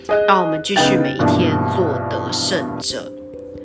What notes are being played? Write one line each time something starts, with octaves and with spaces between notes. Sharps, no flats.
G#4 D#5 F#6
C#3 B3 D#4 G5 A6
G2 B2 E3 F3 A#3 D4